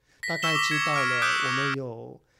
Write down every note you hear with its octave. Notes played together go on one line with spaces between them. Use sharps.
A#6 B6
C#6 E6 B6 E7 G7
D6 B6
G#6 C#7 E7
D6 F6 D7
D6 D#6 F#6 G6 A#6 D7